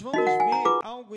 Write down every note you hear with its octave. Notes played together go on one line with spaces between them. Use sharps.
D#4 F#4 A#4 D#5
F#5
G#5
A#5
F4 G#4 B4 D6